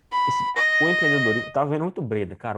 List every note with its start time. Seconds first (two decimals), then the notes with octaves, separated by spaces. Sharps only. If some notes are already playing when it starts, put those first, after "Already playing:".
0.12 B5
0.56 D#5 A#6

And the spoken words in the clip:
esse, o empreendedorismo, eu tava vendo muito Breda, cara.